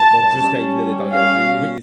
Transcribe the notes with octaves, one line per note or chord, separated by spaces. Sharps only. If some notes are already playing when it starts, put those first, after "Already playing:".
Already playing: A5
G3 C#4
F5